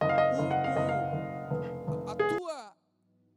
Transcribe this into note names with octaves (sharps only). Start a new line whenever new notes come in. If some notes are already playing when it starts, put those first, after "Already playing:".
F#1 D#5
F5
D#5
F#1
F#5
F5
F#1 D#5
F5
F#1
F1
F1
G#4